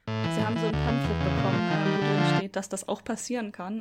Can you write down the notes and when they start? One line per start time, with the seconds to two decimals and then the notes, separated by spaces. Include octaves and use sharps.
0.07 A2
0.24 E3
0.39 A2
0.56 E3
0.73 D2
0.88 C#3
1.04 E2
1.20 C#3
1.37 A#2
1.53 F3
1.70 D#3
1.85 G3
2.02 D3
2.18 F3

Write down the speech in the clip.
Wir haben so ein Pamphlet bekommen, ähm, wo drin steht, dass das auch passieren kann,